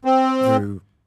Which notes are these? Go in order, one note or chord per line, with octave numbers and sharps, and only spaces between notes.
C4